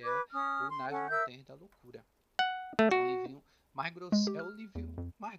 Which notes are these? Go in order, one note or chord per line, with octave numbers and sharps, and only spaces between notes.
B4 D6 G#6
C#4 D#6 F6
C6
C#4 A4 F#5
A#4 E5 E6 G6
F#5
A3
F#4
G#3
G4
F6
E2
F2